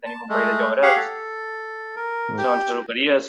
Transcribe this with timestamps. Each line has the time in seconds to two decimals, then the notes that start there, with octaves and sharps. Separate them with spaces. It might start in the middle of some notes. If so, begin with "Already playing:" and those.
0.06 A5
0.29 G#3 A3
0.82 G4 G#4 C#5 F5 F#5
0.96 A4
1.96 A#4
2.38 G4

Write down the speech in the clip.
tenim un parell de llogarets, Mm. són les olleries,